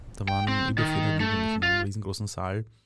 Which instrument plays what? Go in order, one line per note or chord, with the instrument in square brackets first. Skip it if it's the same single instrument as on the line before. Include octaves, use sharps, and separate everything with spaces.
[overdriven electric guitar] G5
C4
D#3
A3
F4